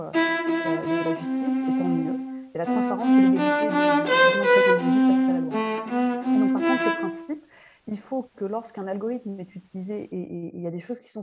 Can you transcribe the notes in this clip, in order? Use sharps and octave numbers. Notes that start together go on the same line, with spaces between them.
E4
E4
E4
C4
B3
C4
D4
D4
C5
B4
C4
A3
B3
C4
E4